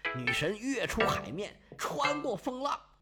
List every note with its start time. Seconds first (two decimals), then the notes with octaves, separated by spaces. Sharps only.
0.05 E4 G#4 B4
0.27 A4 G5
1.00 D2 G3 C#5 E5
2.04 D3 C5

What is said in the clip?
女神跃出海面。穿过风浪，